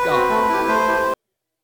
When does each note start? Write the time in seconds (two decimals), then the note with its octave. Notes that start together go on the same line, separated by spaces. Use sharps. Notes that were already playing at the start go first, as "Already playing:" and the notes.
Already playing: B4
0.11 C4 F#4
0.29 A3
0.49 E4 G4
0.68 A3 C5
0.87 E4 G4